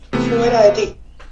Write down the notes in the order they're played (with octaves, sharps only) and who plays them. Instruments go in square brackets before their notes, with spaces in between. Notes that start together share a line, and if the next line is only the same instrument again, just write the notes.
[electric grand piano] C3 E3 A3 B3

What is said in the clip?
fuera de ti.